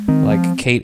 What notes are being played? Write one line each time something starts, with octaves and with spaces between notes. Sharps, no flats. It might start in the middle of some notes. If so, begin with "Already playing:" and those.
Already playing: G#3
D#3 C4
F3